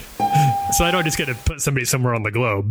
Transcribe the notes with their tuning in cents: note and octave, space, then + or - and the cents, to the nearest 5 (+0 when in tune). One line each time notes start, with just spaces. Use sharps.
G5 +30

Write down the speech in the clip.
so I don't just get to put somebody somewhere on the globe.